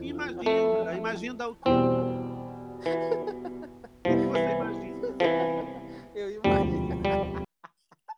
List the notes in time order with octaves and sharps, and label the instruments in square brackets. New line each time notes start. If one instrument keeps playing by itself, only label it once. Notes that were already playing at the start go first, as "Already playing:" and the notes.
Already playing: [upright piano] F2 E3
[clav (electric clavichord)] A3
[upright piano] E2 B2 G3 [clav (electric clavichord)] C4
[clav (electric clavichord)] E3
[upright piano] C2 C3 G3 B3 E4 [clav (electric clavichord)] F3
[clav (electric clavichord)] E3
F3
E3
[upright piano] E1 D2 C3 F3 [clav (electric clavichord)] G3
[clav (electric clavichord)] G3